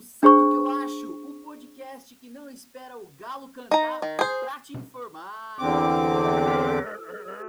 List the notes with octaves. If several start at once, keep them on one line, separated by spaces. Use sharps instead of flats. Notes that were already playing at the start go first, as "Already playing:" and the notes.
D4 G#4 C5 C#6
D#4 A#5
D#3
G#4 C5
E2 D3 C4 D6